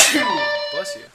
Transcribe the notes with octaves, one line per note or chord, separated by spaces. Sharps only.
D5
B5
A#5
D5